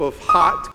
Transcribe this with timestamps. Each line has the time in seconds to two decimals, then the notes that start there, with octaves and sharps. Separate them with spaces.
0.29 D#6
0.41 C#6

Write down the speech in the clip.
of hot